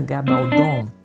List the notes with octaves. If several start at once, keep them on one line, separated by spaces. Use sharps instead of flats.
C4
D4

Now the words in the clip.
Gabaldon.